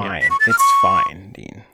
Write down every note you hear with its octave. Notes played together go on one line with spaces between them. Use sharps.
B6
C#6
A6
F6
C#6